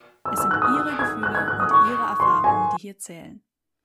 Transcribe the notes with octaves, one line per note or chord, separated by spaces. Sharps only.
E6
E6
F#6
D#6
E6
G#6
F#6
G#6
F#6
D#6
C#6
C6
G#5